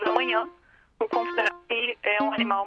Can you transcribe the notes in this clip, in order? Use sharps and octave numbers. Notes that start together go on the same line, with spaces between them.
F4
F4
C#4
A#3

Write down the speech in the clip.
da manhã, por considerar que é um animal